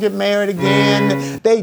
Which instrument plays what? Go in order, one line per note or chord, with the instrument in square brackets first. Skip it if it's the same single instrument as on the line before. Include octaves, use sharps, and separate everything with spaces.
[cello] C#3 B4